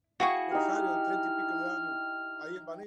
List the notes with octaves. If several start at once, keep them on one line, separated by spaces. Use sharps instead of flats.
E4 F#4 G#4 F5 G5 C#6
D#4 G4 F6